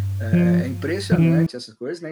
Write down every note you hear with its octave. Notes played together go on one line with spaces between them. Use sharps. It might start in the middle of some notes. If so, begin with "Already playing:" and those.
Already playing: G2
F3
F3
E3